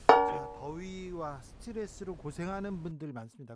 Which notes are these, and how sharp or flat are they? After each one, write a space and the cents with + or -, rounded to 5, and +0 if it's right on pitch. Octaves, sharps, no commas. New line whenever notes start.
D4 -40 A#4 +15 F#5 +30